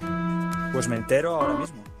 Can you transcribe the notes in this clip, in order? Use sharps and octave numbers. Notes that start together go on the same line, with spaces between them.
F3 E4 F4
F1 D4 C#6